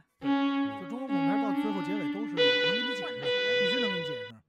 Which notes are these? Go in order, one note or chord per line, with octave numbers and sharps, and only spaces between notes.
C#4
C#4
D4
B4
B4